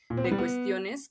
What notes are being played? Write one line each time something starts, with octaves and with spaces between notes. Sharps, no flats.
A#2
C4
B3
G3
B3